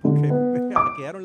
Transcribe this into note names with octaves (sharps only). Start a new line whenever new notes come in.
D3
B3
D6